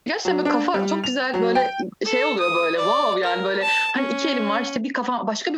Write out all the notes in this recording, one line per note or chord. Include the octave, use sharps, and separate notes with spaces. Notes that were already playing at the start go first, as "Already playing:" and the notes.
F#3
D4
G3
F7
F#3
G5
A4
D#6
D5
A#4
A5
C#4